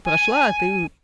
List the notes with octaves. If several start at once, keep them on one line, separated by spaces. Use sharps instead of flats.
G#5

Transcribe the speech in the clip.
прошла, а ты